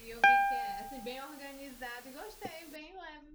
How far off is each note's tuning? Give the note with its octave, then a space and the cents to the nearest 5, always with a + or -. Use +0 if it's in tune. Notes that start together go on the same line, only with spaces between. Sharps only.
G5 +25